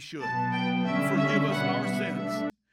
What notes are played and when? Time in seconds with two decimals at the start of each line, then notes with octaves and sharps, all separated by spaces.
0.20 B2 F#3 B3 A5
0.53 G5
0.86 D3 G3 C#4 E5
1.18 E5
1.51 B2 G3 B3 F#5
1.84 E5
2.16 A3 D4 E5